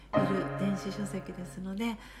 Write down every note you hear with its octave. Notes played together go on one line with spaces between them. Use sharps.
C#3 C4 D4 D#5 C6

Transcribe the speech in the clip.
いる電子書籍ですので